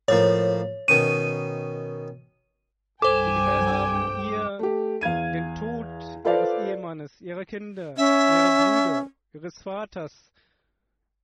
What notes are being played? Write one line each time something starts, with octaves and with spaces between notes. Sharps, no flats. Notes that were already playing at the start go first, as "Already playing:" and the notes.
A2 F3 A#3 C#5
B2 D#3 C#4 D#7
C2 G2 A4 C5 G5 G#5 D6 E7
A3 G4
E2 F5 G#6 D#7
F4 A4 B4 C5 D5 F5
C#4 E5